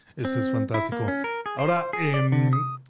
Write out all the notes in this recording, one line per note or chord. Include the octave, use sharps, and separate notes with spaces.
C4
E4
A#3
C#4
A#4
G#4
C5
G#4
D5
D3
D#6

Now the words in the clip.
Eso es fantástico. Ahora, em,